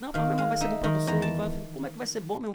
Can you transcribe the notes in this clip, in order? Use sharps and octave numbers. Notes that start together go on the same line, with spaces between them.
D#3 F5
G#3 F5
D#4 E5
D#3 A#5
E2 A#5
A5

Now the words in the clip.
Não, meu irmão, vai ser bom pra você. E vai, como é que vai ser bom, meu irmão?